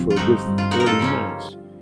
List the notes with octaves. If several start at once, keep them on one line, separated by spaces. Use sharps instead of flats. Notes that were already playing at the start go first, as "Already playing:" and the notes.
F4
C3 F3 A3 D#4 F#4
F4
D#4 F#4
A#4
F4 A4
C#3 F3 A#3 C#4